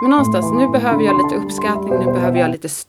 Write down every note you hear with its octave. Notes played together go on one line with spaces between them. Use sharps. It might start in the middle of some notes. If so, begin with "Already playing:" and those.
Already playing: C6
A2
E3
A2
D3 B5
C6
D3
A5
G3
C6
G3
E5
B2 C5
C5
B2
E5
G5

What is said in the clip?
Men någonstans, nu behöver jag lite uppskattning, nu behöver jag lite